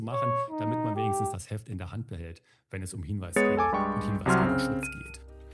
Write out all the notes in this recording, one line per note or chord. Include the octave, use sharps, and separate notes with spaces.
C#5
D#4
G4
G#3 B3 G#4 C#5 A6 C#7
A4 G#5 D6
G2 G3 G#3 G4 G5 C#6
C2 C3 F#3 C6 F6
C#3 C4
D#7